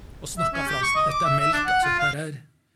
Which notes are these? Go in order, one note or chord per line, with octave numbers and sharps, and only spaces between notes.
E5
C#4
G4
C#6
D#5
D6
E5
E5
D4
F#5
F4
F5